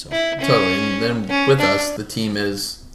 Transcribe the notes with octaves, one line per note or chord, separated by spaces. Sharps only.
E4
C#4
C#4
D4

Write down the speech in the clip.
So Totally. And then with us, the team is